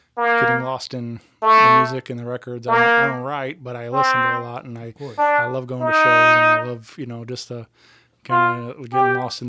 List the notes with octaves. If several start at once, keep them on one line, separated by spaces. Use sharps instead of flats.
A#3
A3
A#3
C4
D4
D#4
F4
G4